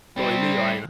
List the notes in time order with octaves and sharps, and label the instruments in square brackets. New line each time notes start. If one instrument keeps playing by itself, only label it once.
[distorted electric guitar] G3 C4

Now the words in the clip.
toimii aina.